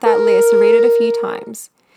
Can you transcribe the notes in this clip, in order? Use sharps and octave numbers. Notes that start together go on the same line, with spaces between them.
A#4